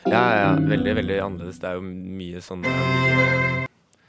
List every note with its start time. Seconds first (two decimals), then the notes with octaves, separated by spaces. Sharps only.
0.05 F#3 C4 E4 G4 F5
0.43 G2 D#3 C#4 C#5 F#6
0.74 G#1 F2 B3
2.63 C3 C5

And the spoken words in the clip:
ja, ja. Veldig, veldig annerledes. Det er jo mye sånne Mye um,